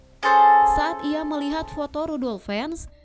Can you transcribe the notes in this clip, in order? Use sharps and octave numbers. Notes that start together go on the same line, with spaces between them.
C#4 G#4 A4 C5